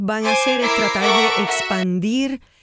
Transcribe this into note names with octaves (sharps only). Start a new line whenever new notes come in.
C5 G#5 D6
E4 A#4 D6 E6 C7
A4 A#4 E5 F#5 C#6 D6
F#4 E5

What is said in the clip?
van a hacer es tratar de expandir